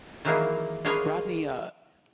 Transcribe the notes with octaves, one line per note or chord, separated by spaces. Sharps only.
D#3 E3 F#3 G#3 A#3 B3
G#3 A#3 B3 C#5 D#5 F5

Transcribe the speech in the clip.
Rodney uh,